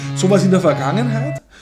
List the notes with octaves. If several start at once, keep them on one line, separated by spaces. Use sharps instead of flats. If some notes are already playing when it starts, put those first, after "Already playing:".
Already playing: C#3
C#5
D#5
E5
F#5
C#3 G#5
E5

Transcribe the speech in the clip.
So war es in der Vergangenheit